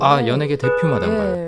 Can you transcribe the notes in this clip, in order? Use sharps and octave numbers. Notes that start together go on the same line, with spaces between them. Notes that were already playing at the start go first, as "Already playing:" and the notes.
Already playing: G#4 B4
G#4 B4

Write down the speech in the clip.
아 연예계 대표 마당발.